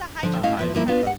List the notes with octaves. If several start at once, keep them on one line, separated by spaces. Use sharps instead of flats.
D3 F3 D4
A3 C#4 E4 D#5 F5
E2 F3
D2 F3 A#3 E4
B3 D4 F4
D#5 F#5